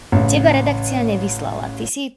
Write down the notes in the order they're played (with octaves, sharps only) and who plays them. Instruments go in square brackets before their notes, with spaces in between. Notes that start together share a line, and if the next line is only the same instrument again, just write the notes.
[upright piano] A1 C#3